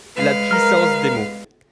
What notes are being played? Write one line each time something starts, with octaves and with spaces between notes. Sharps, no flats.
G#3 B4 F5
A#4 A#5 F6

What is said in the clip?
la puissance des mots.